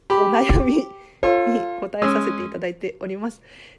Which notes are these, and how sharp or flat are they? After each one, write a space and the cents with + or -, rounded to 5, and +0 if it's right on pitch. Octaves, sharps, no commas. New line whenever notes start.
G4 +0 B5 +0
F4 +0 A4 +20 C#5 -45
G#3 +0 C#4 -15 E6 +0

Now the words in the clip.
お悩みに答えさせていただいております。